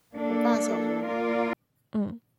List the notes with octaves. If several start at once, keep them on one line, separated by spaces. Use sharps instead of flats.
A#3 D4 A4
A#3 F4 A#4 D5